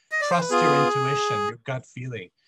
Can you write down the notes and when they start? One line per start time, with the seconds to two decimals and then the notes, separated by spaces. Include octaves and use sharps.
0.12 D#5
0.21 D5
0.31 C5
0.40 B4
0.50 B3 F4 G#4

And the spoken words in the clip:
trust your intuition, your gut feeling.